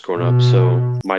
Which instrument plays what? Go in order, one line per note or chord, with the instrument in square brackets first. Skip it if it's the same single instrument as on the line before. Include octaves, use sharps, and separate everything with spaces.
[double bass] B2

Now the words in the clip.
growing up, so my